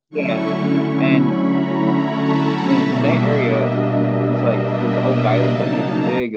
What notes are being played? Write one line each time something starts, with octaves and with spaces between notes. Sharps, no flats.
D3 F#3 A3 C#4 E4 C#6
C#6
B5
A#5
A5
B2 G3 A#3 D4 E5
D#5
E5
D#5
C#3 F#3 A#3 D#4 A5
A#5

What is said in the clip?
Yeah, and then in that area, it's like there's Oak Islands, like these big.